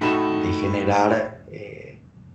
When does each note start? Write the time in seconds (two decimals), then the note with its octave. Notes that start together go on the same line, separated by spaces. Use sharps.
0.01 A2 A3 D#4 F#4 B5 E7